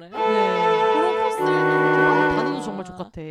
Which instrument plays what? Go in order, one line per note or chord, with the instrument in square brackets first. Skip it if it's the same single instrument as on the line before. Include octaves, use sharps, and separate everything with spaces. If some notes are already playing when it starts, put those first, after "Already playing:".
[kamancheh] A3 B4 [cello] A4
[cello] D#3 [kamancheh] D4 B4 [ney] F#4